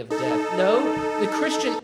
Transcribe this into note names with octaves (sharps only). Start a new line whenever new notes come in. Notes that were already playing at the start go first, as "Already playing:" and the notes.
D#4 A4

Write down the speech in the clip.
of death. No, the Christian